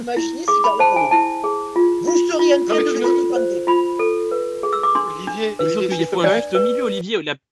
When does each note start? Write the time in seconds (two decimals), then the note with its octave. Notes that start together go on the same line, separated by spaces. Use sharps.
0.17 E4
0.48 G#4 D6
0.64 B5
0.79 C5 A5
0.96 G#5
1.11 E4 A5
1.44 G#4
1.76 F4
2.07 F4
2.39 F4
2.72 A4
3.04 F4
3.36 C5
3.67 F4 B5
3.99 A4
4.31 B4
4.63 G#4
4.73 E6
4.83 D6
4.95 D4 C6
5.27 D4
5.59 B4
5.92 D4
6.24 D4 D5
6.55 B4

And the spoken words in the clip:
Imaginez, c'est Garoppolo. Vous seriez en train de le vilipender. Olivier, Olivier, peux faut un juste milieu, Olivier.